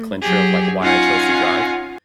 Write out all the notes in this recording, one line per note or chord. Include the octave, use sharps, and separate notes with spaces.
F#3 G4 G#4
C#4 D#4 F4 F5 F#5 G#5